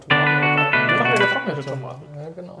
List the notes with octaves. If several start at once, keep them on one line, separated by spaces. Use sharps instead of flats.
D3 B3 D4 D5
B4
F#4
A4
B2 A3 D4 B4
D5
F#4
B4